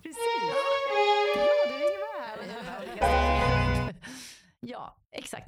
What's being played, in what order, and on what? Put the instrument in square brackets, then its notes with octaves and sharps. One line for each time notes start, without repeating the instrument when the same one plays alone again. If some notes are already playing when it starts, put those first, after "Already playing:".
[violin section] A#4
C#5
G#4
D5
[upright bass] C#2 [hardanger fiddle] G#3 [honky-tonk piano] B3 B4 G5 [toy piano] C#5 F5
[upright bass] B1 F#2 [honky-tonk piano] B3 B4